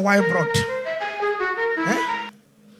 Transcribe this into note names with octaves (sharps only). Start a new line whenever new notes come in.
A#4
A#4
C5
E5
G#5
G#4
F#4
A#4
E4
B5
A#5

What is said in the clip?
wife brought. Eh?